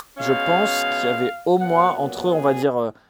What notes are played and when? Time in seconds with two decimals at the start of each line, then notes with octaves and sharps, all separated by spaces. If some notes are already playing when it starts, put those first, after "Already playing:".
0.16 B2 G#3 C#4 F5
1.59 A#2 F#3 B3 F#5
2.32 G#4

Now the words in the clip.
je pense qu'il y avait au moins entre, on va dire, euh,